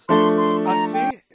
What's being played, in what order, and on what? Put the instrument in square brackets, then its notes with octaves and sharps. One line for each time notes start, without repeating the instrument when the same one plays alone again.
[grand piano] F3 A3 D4 A4 [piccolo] C6
[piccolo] C6
A#5
G5